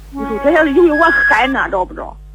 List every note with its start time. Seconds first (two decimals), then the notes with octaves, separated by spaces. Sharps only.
0.12 C#4
0.59 G#5
0.91 G#6
1.36 D6